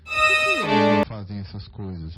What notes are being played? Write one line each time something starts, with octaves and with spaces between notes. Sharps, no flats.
D#5 D#6 E6
G#3 A3 D4